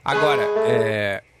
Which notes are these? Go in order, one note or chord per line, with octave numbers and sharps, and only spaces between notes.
G#3 G#4 B4
A3